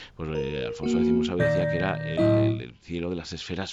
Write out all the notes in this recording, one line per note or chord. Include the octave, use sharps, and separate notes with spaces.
A#4
A#3 F#4
A#2 D#3 D5 G6 A#6
A2 F#3 E4 D#5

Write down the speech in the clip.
pues eh, Alfonso X Sabio decía que era el, el- el cielo de las esferas